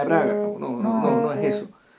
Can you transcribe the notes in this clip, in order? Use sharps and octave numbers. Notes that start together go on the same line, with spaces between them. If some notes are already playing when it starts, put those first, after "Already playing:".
G#3
A#3
G#3